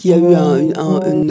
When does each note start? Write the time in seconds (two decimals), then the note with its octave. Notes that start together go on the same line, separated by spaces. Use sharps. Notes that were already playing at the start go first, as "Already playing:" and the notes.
0.08 F3
0.87 F#3